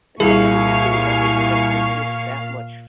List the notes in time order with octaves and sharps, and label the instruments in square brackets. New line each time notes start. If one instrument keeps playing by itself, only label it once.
[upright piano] C2 [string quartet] A#2 F5 [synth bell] G#4 [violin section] G#5 C#6